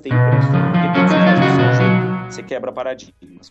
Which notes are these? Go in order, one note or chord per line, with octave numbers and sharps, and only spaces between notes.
B2
C#3
F3
F3
F#3 C#4
D#4
F#3
F4
C#3 F#4
B2 F#4
F#3